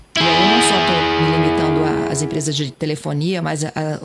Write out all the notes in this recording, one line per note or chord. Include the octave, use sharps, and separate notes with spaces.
E4 G#4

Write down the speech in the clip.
e aí eu não só estou me limitando às empresas de telefonia, mas a, a,